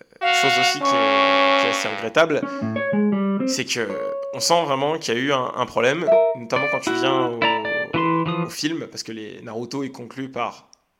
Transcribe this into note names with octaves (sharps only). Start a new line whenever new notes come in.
F#4 F5
G2 C#4 C#6
C#4
A2
C#5
G#3
G3
C4
C#5
A#4 E5
D5
E4 F#4
E4 D5 A#5
D5
E3 E4 C6
E3 F3 D#6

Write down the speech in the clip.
chose aussi qui est, qui est assez regrettable, c'est que on sent vraiment qu'il y a eu un, un problème, notamment quand tu viens au, au film, parce que les Naruto est conclu par